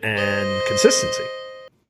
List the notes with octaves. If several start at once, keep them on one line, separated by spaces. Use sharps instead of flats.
C5 D#5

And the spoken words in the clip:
and consistency.